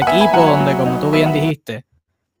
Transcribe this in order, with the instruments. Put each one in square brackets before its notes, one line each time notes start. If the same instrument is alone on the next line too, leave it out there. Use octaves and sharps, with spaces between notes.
[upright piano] F#5
B3 E5 G#5
G#5 B5
F#3 F#5 A#5
C#5
F#3
D#4
B3 E5
F#5